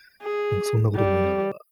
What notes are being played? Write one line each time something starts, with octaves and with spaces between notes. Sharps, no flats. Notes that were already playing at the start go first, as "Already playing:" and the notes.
G#4
G3